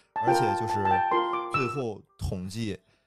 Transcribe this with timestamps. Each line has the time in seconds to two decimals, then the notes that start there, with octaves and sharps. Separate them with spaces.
0.16 A5
0.27 F4 A#4 G5
0.48 A5
0.70 A5
0.85 A5
0.91 G5
1.11 F4 A#4 C6
1.33 D6
1.54 E6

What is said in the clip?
而且就是最后统计，